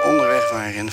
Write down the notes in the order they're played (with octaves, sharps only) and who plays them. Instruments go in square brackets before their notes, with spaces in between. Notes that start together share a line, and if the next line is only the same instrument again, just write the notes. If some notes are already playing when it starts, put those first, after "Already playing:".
Already playing: [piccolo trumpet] D5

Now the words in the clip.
onderweg waren